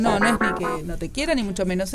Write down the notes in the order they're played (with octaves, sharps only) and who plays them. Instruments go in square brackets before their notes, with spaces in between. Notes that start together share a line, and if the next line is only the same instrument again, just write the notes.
[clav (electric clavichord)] G1 E2 G#4 C#5 D#5
D#3 C4 G#4 B4 C#5 A#5
A3 C4 C#4 F4 F#4 A4
G#3 B3 F4 F#4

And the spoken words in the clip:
No, no es ni que no te quiera, ni mucho menos.